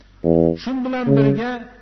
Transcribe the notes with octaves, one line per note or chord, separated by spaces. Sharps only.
E2
C#3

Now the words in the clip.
Shu bilan birga